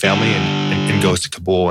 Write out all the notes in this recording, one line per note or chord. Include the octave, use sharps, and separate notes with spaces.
D3 G3